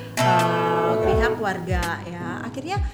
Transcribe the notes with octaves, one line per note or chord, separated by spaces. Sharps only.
B2 A3 A4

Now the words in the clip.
uh, Warga. pihak warga ya akhirnya